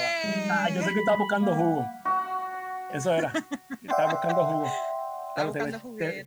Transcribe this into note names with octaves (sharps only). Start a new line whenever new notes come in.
F3 G3 G#3
B5
A#3
F#5
F#4 F#5
D5 E5 F#5 G5 C6